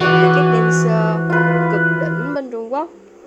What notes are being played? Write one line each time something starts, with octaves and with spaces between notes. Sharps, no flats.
E3 F#4 D5 F#5
F4 B4